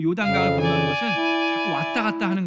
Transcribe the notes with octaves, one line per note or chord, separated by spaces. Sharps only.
F2 C#3 F5
D5 G#5
E4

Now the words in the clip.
요단강을 건너는 것은 자꾸 왔다 갔다 하는